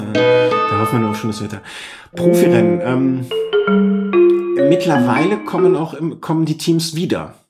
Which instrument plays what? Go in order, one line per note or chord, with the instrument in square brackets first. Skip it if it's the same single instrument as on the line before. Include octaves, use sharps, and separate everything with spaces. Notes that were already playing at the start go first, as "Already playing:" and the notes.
[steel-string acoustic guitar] B2 D#4 [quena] B4
[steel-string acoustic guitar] A4 [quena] D#6
[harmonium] F3
[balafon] A4
G#4
G3
F4
C#5
B3
D#4
F#4